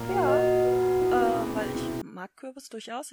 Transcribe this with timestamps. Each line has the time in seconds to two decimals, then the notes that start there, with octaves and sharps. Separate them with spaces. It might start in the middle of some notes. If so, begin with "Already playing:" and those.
Already playing: A#2 A#3
0.09 F#4
0.27 D#5
0.46 F#4
0.64 B4
0.83 F#4
1.01 B3 E4
1.15 C4
1.20 C#4
1.28 B2 B3
1.38 G#4
1.56 C3 C4 C#4
1.75 E4